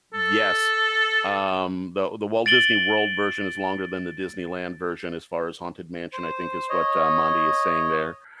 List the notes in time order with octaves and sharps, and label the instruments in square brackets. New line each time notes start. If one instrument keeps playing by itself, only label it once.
[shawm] A4
[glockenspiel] A6 D7 F#7 G7
[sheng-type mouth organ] C5
C#5 D#5